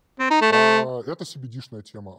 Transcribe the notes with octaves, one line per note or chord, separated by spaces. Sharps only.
C4
D#4
A3
A3